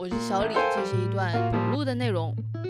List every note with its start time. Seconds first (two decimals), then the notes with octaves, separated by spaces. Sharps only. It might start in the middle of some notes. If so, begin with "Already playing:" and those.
0.11 A#2
0.40 A1
0.54 A4 A#4 C5 F5 G5 G#5
0.77 G3
1.33 A#3 F4 F#4
1.53 A#2 F3 G3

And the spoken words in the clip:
我是小李，这是一段补录的内容。